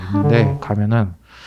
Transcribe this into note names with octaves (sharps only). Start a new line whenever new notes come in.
D4
D3
C#3